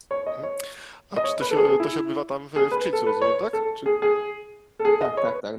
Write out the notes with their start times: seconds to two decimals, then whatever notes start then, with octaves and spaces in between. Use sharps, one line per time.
0.11 C#5
0.26 D#5
0.43 C#5
1.17 D#5
1.24 C#5
1.41 B4
1.51 A4
1.57 G#4
1.69 G#4
1.80 E4
2.56 G#4
2.71 B4
2.93 A4
3.07 B4
3.22 C#5
3.53 A4
3.86 G#4
4.02 G#4
4.79 A4
4.85 G#4
5.01 D#5
5.17 C#5
5.25 B4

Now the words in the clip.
Mhm. A czy to się, to się odbywa tam w, w Czyńcu, rozumiem, tak? Czy... Tak, tak, tak.